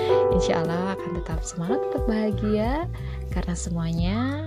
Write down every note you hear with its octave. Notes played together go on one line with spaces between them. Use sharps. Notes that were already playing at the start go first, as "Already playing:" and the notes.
Already playing: F#4 A4
G4 B4
G4 B4